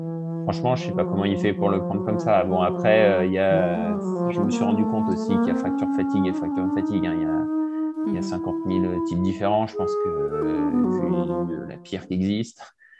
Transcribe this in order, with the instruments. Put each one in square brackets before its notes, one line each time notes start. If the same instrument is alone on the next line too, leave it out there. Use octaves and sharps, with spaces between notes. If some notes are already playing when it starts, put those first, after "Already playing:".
Already playing: [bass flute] E3
F3
F#3
F3
F#3
F3
F#3
F3
F#3
F3
E3
F3
G3
F#3
F3
F#3
E3
F3
A3
G#3
G3
F#3
F3
F3
B3
A#3
A3
A#3
C4
C#4
D#4
D4
C#4
D4
D#4
D#4
E4
G#4
A4
D#4
D4
B3
F#3
F3
F#3
F3
F3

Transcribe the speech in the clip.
Franchement, je sais pas comment il fait pour le prendre comme ça. Bon, après, euh, il y a, je me suis rendu compte aussi qu'il y a fracture de fatigue et fracture de fatigue. hein. Il y a, il y a Mhm. 50 000 types différents. Je pense que euh, j'ai eu la pire qui existe.